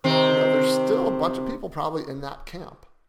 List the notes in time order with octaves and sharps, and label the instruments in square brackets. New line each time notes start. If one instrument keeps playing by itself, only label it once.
[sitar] C3 D#3 C4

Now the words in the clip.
you know there's still a bunch of people probably in that camp